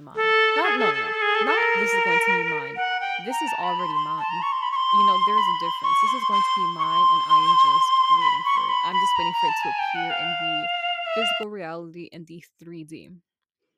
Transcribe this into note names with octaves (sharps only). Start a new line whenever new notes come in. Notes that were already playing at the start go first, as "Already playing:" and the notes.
A4
G#4
A4
A4
A4
G#4
A4
A4
A#4
F#5
G5
A#5
A5
B5
C6
C6
A5
A#5
C#6
C6
B5
C#6
C6
B5
C6
C#6
C6
C6
C#6
C6
B5
C#6
C6
B5
B5
A#5
A#5
A5
G#5
G5
F#5
F5
E5
F5